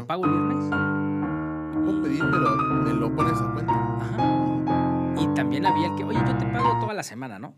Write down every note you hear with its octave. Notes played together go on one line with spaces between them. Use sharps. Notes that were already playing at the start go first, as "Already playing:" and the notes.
G2 D3 D#6
G2 D3 F6
D#2 D#3
D#2 D#3
D2 C3 D#3 F6
D#6
D6
D#6
D2 C3 D#3
C2 A#2 D6
C2 A#2 A#5
F2 C3 D#3 G#5
F2 C3 D#3 G#5
G2 D3
G2 D3 A#5
C2 A#2
C6
A#2 A#5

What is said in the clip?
lo pago el viernes? Puedo Y- pedir, pero ¿me lo pones a cuenta? Ajá. Ujú. Y también había el que, oye, yo te pago toda la semana, ¿no?